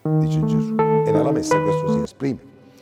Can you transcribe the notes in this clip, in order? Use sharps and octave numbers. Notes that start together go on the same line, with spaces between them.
D#3
A3
D#3 A4
D#4
D#3 B4
A3